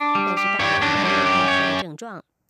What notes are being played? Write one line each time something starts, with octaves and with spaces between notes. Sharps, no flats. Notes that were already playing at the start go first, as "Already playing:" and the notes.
Already playing: D4
G3
G4
G2 C#5
F#2 D4
G2
F#2 G3
G4
C#5